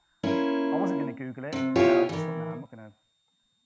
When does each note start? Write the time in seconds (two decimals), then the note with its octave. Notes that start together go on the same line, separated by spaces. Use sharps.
0.23 A#3 C#4 E4 F4
1.53 C3
1.75 B2 E4 F4 G4 C#5 G#5
2.09 D#3 E3